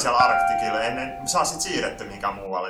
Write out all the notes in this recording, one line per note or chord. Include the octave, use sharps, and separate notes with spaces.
F5 G5 F6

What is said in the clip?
siellä Arktikilla, ennen saa sitten siirretty mihinkään muualle,